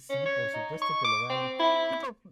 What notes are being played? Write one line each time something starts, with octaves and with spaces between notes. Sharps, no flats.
C#4
C#5
D#4
C#6
D6
C4
E4